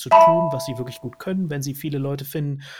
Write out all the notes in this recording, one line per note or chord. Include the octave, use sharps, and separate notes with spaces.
E5 A5 B5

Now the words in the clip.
zu tun, was sie wirklich gut können, wenn sie viele Leute finden,